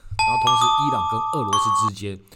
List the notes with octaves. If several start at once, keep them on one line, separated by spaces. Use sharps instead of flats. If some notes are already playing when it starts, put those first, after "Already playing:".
A5
D6
D#6
C#6